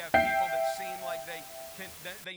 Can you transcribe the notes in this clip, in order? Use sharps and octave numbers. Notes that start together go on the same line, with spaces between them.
E5 G5 G6 C7